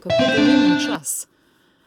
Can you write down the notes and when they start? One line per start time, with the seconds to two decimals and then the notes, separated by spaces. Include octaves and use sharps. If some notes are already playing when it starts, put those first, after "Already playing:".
0.10 E5
0.19 C4
0.28 C5
0.38 D4